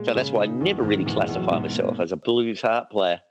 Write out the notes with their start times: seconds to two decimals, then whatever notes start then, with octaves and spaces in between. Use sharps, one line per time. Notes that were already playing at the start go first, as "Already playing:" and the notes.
Already playing: A#2 G#3
0.15 C#3
0.37 D#4
0.61 E2
0.82 G#2 D#3
1.06 E2 A#2
1.20 G#3
1.28 E2
1.36 F#3
1.51 G#2 B2
1.74 A#3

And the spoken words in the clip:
So that's why I never really classify myself as a blues harp player.